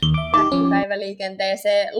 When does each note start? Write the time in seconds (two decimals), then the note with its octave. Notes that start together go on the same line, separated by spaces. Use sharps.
0.03 D#2 G7
0.14 E5 D6
0.34 D#4 G4 D6
0.52 F3 C#4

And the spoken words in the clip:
lähti päivä liikenteeseen.